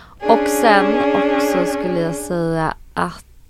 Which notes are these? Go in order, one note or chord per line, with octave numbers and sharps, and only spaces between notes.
C#4 D4 G#4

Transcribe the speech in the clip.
och sen också skulle jag säga att